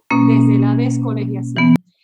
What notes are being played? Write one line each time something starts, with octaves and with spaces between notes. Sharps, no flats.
B2 A#3 C#4
E3 B3